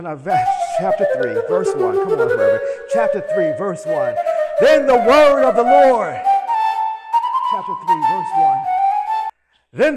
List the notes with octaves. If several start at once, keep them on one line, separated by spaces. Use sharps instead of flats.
F#5
G5
F5
E5
D#5
D5
C5
B4
A#4
A4
G4
F#4
G4
A4
A#4
B4
C#5
C#5
D5
D#5
D#5
D5
D#5
F5
E5
D#5
D5
C#5
F#5
F5
E5
D#5
D5
D#5
E5
F5
F#5
G5
A#5
A5
A#5
B5
C6
B5
A#5
A5
G5
F#5
G5
G#5
A5